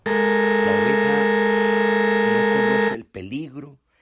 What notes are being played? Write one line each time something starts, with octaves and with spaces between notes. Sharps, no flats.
G#3 A4 A#4